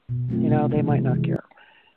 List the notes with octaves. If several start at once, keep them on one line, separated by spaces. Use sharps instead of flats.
B2
F#3 A3 C4 F4
C3
E3 G#3
C3
E3 G#3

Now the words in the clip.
you know, they might not care.